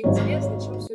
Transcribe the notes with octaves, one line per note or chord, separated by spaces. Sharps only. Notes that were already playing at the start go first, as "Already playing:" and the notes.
G#1 G#2 F#3 C#5
C#5